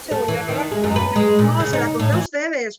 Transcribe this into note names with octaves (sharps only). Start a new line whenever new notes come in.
A3
E3
D#3
G#3
F#2
B4
G#3
A#2
C#3
D#4
A2
E3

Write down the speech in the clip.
según yo no la contó. No, se la conté a ustedes,